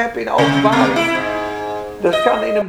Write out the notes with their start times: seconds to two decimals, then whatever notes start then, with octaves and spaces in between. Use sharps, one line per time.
0.38 C3
0.72 B2 A#3
0.96 E4
1.15 G#2
2.13 D#5